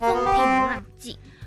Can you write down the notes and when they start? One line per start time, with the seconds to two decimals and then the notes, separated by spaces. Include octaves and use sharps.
0.02 A#3
0.14 B3
0.26 G4
0.38 C4